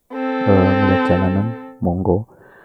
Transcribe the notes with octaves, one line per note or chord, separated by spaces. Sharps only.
C4 A4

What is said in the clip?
uh, ngeliat jalanan monggo.